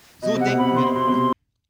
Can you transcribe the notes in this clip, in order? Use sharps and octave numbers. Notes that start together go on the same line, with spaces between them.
B2 D#5
C3
F#5
B2
C3 B5
B2 C6
C3
B2 C6
C3